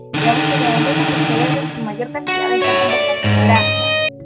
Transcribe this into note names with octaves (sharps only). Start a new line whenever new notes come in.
D3 D#3
F#4
C#5 E5
D5
G#2
D#5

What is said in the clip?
tenemos que tener en cuenta que el cerebro en su mayor cantidad está compuesto por grasa.